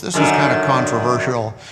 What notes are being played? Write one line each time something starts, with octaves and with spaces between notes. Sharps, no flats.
F#2 D3 D#3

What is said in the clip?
This is kind of controversial.